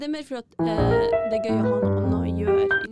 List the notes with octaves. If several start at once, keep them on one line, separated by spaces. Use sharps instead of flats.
E3
A#1
A#4
E5
E5
A2
B4
G2
F2
G4
G6